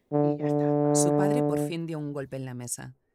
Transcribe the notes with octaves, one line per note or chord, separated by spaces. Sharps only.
D3
D3